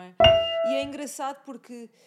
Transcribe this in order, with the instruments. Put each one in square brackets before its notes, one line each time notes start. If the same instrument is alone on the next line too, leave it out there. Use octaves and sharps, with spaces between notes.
[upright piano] E5 F7